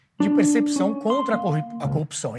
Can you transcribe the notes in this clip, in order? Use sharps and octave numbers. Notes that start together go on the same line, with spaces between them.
D4
C#4
C6
A#3
C#2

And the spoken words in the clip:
de percepção contra a corrupção.